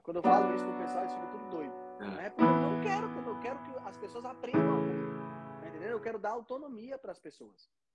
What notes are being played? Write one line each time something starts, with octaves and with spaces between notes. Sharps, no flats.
F#3 B3 D4 F#4
E3 B3 E4
C#3 E3 A3 C#4 E4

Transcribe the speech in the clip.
Quando eu falo isso pro pessoal, eles ficam tudo doido. Ah. É porque eu não quero, eu quero que as pessoas aprendam a comer. Tá entendendo? Eu quero dar autonomia para as pessoas.